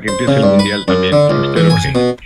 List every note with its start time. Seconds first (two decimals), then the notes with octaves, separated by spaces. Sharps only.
0.08 C5
0.27 C#3
0.43 G2
0.59 B4
0.88 F#2
1.12 D3
1.30 C#2
1.56 E3
1.70 G#5
1.95 B2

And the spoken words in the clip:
que empieza el mundial también, espero Pues que. sí.